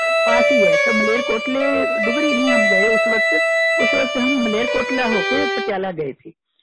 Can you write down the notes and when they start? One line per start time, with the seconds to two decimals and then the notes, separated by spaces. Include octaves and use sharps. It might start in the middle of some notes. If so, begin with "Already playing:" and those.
Already playing: E5
0.29 D5
0.73 C#5
1.16 D5
1.60 E5
2.04 D5
2.48 E5
2.92 E5
3.80 D5
4.67 B4
5.12 G4